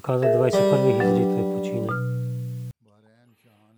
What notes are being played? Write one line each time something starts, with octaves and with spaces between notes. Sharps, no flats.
G#4 A#4 E5
G3
F#3 D4 B4
B2 F6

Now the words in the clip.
каза, 21 хиджри той е починал.